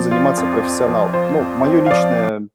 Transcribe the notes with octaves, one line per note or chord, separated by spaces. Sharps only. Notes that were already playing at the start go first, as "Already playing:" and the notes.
Already playing: F3 C4 D5
F4
F2
C4
F3
F4 C5
F2
C4
F5
F3 D5